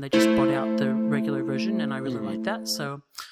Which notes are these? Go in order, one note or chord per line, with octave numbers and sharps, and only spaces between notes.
A3 E4 C5